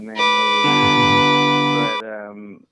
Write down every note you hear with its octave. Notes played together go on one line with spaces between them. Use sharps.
B4 D6
D3 B3